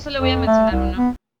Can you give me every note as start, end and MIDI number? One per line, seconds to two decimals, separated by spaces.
0.17 0.43 41
0.47 0.68 57
0.71 0.90 36
0.96 1.09 59